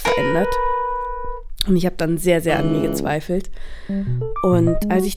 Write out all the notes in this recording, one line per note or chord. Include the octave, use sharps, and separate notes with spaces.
A#4 B4
C#2 E3
G3
B2
A4
D6
A#2
D#5
G#3
F#4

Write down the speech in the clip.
verändert. Und ich habe dann sehr, sehr an mir gezweifelt. Und als ich